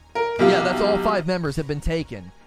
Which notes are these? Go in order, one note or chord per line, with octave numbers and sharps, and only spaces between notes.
A#4
B1 C3 F4